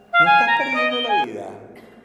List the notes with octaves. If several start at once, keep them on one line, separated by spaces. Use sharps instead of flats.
F5
G#5
A#5
D7
D#5
G7
G#5